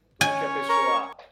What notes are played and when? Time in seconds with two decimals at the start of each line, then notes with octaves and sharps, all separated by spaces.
0.21 C#4 C#5 G#5
0.69 A#4 C#6